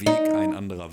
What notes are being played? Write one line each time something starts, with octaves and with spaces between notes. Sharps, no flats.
D#4